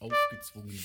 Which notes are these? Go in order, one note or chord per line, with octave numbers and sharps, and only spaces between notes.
D5